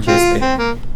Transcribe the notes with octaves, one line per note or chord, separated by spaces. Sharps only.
C4 F4
C4
A#3